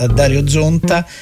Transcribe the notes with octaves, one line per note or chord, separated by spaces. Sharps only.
G1
F3